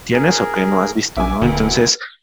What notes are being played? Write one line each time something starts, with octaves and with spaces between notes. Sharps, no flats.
G#4 A#4
A#1 E5 G#5 D6
D1 D2 B2 A#3